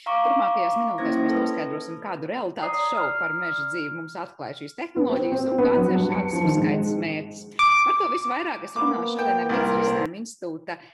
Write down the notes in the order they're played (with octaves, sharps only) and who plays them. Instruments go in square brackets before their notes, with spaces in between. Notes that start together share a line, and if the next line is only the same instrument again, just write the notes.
[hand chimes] F5 A#5 C#6 D6
A#3 C#4 E4 C5 G#6 A#6
A4 B4
D5 A#5 D#6 C7
F6
[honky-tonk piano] B3
C4
C4
B3
F#3
G2
C#7
F3
D#3
G#2
[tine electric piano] D6
[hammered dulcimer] A#3 B3 [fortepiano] D6
[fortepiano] G5
C2 A#4
[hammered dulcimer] A4 C5 D5